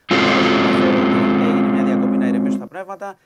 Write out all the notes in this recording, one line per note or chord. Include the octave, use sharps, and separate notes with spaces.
G#3 C4 C#4 F4 F#4 A4